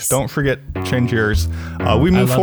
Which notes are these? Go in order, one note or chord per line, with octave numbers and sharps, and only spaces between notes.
D#3
D#3
C#3
E2
F#2
E2
F#2
E2
E2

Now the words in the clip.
don't forget change yours. Uh, we move love it.